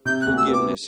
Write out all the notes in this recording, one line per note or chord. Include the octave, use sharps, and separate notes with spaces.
C3 G6
F#6
D2
E6
B3
D6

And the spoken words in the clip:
forgiveness.